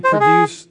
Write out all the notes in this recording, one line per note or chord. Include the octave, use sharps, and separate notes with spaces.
C5
G#3
G#4